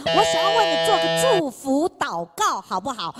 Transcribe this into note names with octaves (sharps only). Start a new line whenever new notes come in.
B4 E5